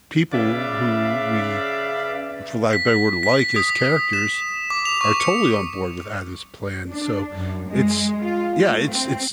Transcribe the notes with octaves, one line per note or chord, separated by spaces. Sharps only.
C#3 B4 D5 E5 F5
B6
B6
B6
D#6
E7
D6
F7
C#6
C#7
D4
F#2
G#3
F4
A3
C4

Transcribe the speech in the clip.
people who we, for lack of a better word, like as characters, are totally on board with Adam's plan. So it's yeah, it's it's